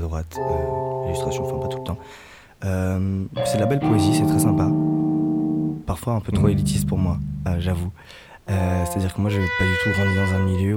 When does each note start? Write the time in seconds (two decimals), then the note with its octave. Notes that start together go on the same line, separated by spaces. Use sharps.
0.35 C3 G#4 A5
3.36 B1 C#5 D5 F5
3.81 D#2 D#3 F#3 A3 F#4 G4
6.34 E1 D2 G3
8.47 F3
9.29 B4